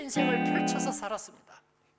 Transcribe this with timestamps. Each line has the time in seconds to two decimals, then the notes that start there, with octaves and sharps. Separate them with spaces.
0.16 F3 G#3 B3 D4 G5